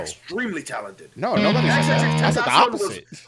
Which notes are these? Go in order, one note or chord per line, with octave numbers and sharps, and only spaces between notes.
G#3
D#2